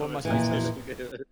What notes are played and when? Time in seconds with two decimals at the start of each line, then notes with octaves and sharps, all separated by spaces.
0.25 E3
0.28 F2
0.30 A#2